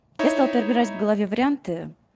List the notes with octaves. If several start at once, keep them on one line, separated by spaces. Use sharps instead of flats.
D#4 E4 C#5 E5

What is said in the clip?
Я стала перебирать в голове варианты,